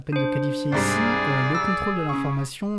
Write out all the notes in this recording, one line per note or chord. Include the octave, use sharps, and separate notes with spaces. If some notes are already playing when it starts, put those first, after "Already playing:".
D4 C5
C2 G#2 G3 G#4 D5
G#4 E6
C#3 C#6